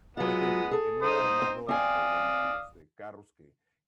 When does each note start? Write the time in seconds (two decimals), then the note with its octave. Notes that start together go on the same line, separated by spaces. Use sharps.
0.17 F#3 G#3 B3 F4 F#5
0.71 G#4 A4
1.02 D#4 C5 D#6
1.42 C4
1.68 C4 D5 F5 G#5 D#6